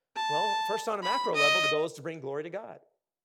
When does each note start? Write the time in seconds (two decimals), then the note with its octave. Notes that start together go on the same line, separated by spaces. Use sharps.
0.16 A5
1.03 B5
1.35 D#5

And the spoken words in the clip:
Well, first on a macro level, the goal is to bring glory to God.